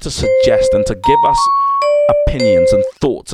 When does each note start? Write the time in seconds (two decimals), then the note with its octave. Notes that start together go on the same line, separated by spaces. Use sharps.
0.23 C5
1.04 A#5
1.38 C#6
1.82 D5
2.40 C5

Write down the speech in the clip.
to suggest and to give us opinions and thoughts